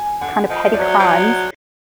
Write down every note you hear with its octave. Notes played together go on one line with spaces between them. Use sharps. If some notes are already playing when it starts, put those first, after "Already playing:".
Already playing: G#5
D3 F#5
F3 D#5
E5
F3 D5
F#3 C#5
F3
F#3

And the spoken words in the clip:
kind of petty crimes,